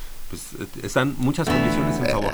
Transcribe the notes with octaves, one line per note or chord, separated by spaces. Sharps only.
D2 E3 A3 B3